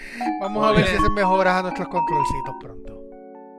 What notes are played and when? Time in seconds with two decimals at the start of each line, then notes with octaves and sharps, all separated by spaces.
0.21 F#5
0.26 D#4 G#5
0.44 D#6
0.62 G#4 C#6
0.98 D#4 C#6
1.23 A#5
1.35 C#5
1.47 G#5
1.71 C#4 G#5
1.96 A#5
2.08 F4 A#5
2.20 B5
2.44 C#4